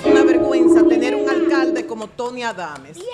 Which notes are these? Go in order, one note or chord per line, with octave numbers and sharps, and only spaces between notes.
D4 E4 F4 G#4 D5 D#5